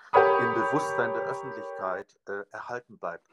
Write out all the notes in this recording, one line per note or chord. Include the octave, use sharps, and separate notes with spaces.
G4 A4 A#4 C#5 B5 D#6